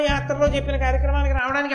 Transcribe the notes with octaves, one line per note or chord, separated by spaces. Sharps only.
C3
C2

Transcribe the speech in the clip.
యాత్రలో చెప్పిన కార్యక్రమానికి రావడానికి